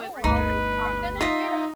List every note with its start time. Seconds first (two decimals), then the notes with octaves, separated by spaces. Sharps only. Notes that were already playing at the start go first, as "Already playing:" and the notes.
0.24 G1 D2 D#4 B4
1.21 D#4 F4 D#5 E5